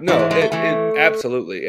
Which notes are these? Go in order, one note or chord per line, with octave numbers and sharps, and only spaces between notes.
G#2 E3 G3
G#3
G#3
A3
E3 A3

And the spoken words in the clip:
No, it, it absolutely.